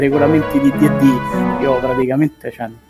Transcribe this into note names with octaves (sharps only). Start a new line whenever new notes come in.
G#2 D#3 A#3 B4
C#5
C#3 E3 G#3
B4
A#2 F#3 B3
B4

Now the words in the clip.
regolamenti di D&D io praticamente cioè,